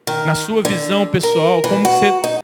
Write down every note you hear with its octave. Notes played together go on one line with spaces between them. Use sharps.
D#3
D3
A#4
E3
F#4
D#4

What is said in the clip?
na sua visão pessoal, como que você